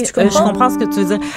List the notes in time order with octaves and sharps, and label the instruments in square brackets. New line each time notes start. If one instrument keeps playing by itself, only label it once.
[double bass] G3
D4